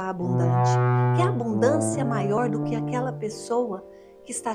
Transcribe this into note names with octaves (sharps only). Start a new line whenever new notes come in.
B2
A2
C#3
D3